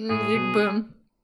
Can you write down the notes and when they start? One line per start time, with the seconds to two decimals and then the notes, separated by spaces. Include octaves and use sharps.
0.09 A2 G#4
0.34 B2
0.56 G#3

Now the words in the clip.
якби.